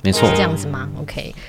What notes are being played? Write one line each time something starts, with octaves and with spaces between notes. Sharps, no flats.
G2 D#3 G#3 D#4 A#4